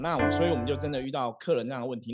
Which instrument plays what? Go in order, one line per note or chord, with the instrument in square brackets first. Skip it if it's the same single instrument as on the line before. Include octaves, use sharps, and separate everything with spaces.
[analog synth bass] F#2 [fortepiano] D3 E4 C5 [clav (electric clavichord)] D4 [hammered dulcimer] F#5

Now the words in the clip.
那所以我们就真的遇到客人这样的问题。